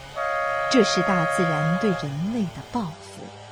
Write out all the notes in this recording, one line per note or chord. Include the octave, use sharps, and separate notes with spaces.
C#5 D#5 F5